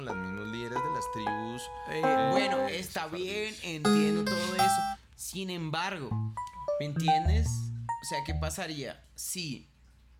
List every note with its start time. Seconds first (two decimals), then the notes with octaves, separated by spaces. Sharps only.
0.10 A#4
0.76 B4
1.26 G#5
2.03 C4
2.36 C4
3.85 G#3 G#4 D#6
4.27 C5
4.59 E5 G5 D6
6.11 A2
6.37 B5
6.68 D5
6.96 E3
7.08 G5
7.25 D#2
7.46 A#2
7.89 A#5
8.29 D#2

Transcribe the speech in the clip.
Las mismos líderes de las tribus. Eh, eh, bueno, está bien, entiendo todo eso. Sin embargo, ¿me entiendes? O sea, ¿qué pasaría si